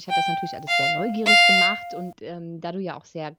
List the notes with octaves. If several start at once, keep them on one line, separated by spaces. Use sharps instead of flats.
G5
F5
F5